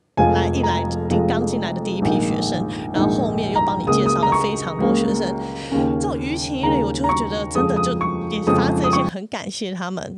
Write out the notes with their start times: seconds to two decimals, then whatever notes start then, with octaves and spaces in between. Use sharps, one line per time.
0.17 F1 F2 F3 G#3 F4 G#5
0.63 A#5
1.09 F1 F2 F3 G#3 F4
2.02 A#1 G#2 D#3 A#3 D#4
2.95 A#1 G#2 D#3 A#3 D#4
3.56 A#5
3.87 C#2 C#3 A#3 D#6
4.06 D#6
4.23 A#5
4.32 C#6
4.78 C#2 C#3 A#3
5.71 D#2 C#3 A#3 C#4
6.63 D#2 C#3 A#3 C#4 A#5
7.04 A#5
7.09 C#6
7.55 F2 C#3 F3 G#3 D#6
7.76 D#6
8.01 C#6
8.47 F2 C#3 F3 G#3 D#6
8.84 D#6
8.93 C#6